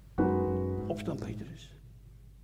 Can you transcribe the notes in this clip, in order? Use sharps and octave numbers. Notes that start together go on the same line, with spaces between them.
F#2 G#3 D#4 F#4 B4
F#2
G#2